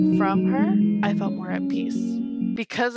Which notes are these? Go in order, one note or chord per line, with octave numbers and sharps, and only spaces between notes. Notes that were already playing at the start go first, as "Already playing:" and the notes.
Already playing: F#3 D#4
F#3
F#3
G#3
E3
E3
C#4
F#3
A#3
F#3
A#3
F#3